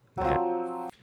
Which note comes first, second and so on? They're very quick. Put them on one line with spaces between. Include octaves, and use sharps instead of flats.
F#3 C4 F3